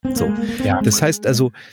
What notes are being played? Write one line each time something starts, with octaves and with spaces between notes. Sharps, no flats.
C4
A#3
G#3
A#3
A#3
C4
C4
G#3